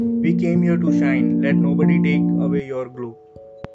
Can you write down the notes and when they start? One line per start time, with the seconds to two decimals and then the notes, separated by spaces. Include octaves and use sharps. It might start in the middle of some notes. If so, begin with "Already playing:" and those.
Already playing: A#3
0.24 F3
0.55 F3
0.87 D4
1.19 A#3
1.51 F3
1.83 F3
2.14 D4